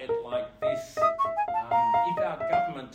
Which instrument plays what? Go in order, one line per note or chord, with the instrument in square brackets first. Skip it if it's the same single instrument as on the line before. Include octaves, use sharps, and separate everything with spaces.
[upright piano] A#4
D#5
D#5
E5
D#5
[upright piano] E5 [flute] D#6
[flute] C#6
[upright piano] E5
[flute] G#5
[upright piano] F5
[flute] A5
[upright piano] F5 [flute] A#5
[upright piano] F5
D#5
E5
F5